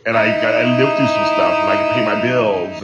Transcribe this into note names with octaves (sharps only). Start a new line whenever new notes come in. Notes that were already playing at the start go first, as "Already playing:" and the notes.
D#4 E4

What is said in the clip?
and I got, I lived through some stuff, and I can pay my bills,